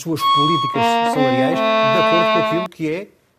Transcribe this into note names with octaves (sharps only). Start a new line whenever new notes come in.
C#6
A#3
C4
A3